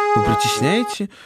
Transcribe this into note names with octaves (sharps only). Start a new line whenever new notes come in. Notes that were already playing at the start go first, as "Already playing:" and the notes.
Already playing: G#4
E3
A2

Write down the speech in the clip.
Вы притесняете,